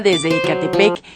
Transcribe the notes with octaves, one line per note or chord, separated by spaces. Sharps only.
D6
C5
F#3
F3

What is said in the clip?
desde Ecatepec